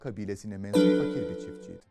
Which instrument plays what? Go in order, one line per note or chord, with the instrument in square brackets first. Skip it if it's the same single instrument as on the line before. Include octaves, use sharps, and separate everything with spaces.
[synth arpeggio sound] F3 F#3 D4 A4 B4